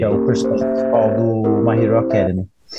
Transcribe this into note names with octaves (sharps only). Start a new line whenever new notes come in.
A#3 C#4 G4 A#4
C5
C5 E5
C5 E5
A#4 C#5
C4 E4 G4 A#4
C5
C5 E5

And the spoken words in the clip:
Que é o personagem principal do My Hero Academy.